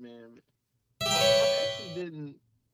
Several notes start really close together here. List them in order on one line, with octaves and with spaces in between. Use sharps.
E5 G4 G5 B4 C#5